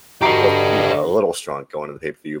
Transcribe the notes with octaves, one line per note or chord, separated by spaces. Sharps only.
D3 F#4 G4 B4 D#5 A#5 C7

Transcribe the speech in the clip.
look you know a little strong going to the pay per view.